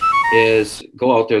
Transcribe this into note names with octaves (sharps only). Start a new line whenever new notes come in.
E6
C#6
A#5